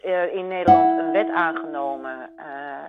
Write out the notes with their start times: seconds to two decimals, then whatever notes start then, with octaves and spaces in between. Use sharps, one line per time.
0.67 E4 F#5